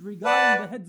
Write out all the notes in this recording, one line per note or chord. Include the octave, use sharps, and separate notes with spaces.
B4 D5 F#5 A5